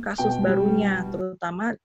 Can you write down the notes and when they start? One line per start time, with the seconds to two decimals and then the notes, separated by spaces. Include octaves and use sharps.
0.18 B2 G5
0.46 G3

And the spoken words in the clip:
kasus barunya, terutama